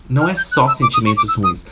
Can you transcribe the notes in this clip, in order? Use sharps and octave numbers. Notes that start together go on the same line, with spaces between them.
F6
G6
F#6
E6
D6
D#6
C#6
D6
E6
D#6